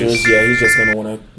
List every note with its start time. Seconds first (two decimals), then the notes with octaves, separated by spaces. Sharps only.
0.15 D7
0.25 F6 A6 C7
0.45 F6
0.64 F6 A6 C7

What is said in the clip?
Injuries, yeah, he's just gonna want